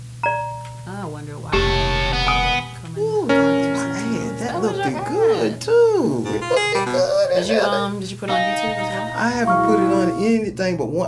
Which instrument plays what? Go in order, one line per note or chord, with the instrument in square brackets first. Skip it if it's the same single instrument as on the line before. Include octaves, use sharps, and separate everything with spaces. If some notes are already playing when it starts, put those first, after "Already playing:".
[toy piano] D5 A#5
[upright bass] F1 [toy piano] G4 [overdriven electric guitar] C#5 A5
[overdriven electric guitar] B3
[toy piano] G#5 D#6
[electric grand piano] C#4 A#4
[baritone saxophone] G#2
F4
G#4
G3
B2
[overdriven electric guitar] D#4 [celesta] F5 G#5
[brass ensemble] F#3 G#3 E4 [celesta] F5 C#6 F6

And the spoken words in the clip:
I wonder why I even bother coming Ooh, on was here. my ad. That, was looked good ad. too. It looked it good. Did you um? Did you put it on YouTube as well? I haven't put it on anything but one.